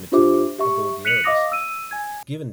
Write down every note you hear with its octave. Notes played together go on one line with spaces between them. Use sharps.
D4 F4 G4 C5 E5 D6
G4 E5 C#6
F#6 B6 C#7 D#7 F7 F#7
D#5 F5 D6 D#6 A#6
E6 D#7
G#5 G#6